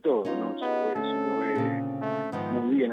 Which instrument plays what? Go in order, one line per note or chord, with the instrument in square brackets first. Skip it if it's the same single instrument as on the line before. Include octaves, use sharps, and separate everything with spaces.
[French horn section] F#3 B3 [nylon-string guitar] C#4 D#4 F4
[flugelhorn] B3 [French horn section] G4 G#4 D#5
[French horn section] D3 C4 C#4 [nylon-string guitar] A3 [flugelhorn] A4
[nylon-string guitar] A#2 C#3
[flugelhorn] A3
[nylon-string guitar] G#2 D#3 F3 [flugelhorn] B3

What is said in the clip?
todos, ¿no? Se lo, ve, se lo ve muy bien